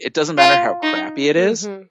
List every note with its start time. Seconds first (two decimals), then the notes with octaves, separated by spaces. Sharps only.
0.38 F4
0.83 D#4